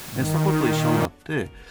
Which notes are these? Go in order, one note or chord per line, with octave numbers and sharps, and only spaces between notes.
D#3
A#2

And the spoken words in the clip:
えそこと一緒になって、